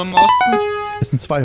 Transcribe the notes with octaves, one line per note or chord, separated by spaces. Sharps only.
A5
B5
F#5
G#4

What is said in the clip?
im Osten? Es sind zwei